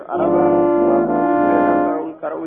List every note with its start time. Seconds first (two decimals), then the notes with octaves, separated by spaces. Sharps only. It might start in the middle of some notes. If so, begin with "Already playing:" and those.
0.14 G#1 G#2 F3 B3 D4 F4
0.75 A1 A2 E3 B3
1.05 D4 F4
1.35 B1 A2 G#3 C4